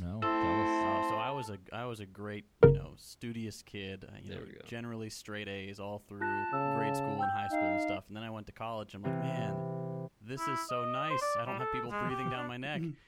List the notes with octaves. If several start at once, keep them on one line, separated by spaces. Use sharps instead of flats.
A3 C4 E4 A4
G1 C#3 A#4
F4 A5 F#6 A#6
C#3 E6
G5 E6 G6
D#4 F5
C3 E3
E4
D#5
C5
D5
G3
A4
G#3
G4
D4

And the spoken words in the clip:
no. Tell us. Oh, so I was a I was a great you know studious kid. uh, You There know, we go. generally straight A's all through grade school and high school and stuff. And then I went to college. I'm like, man, this is so nice. I don't have people breathing down my neck.